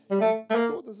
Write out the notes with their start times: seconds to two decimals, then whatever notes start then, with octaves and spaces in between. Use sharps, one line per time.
0.11 G3
0.21 A3
0.50 A3
0.55 A#3